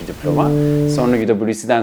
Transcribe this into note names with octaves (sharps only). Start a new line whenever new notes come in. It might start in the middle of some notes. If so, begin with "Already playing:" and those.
D3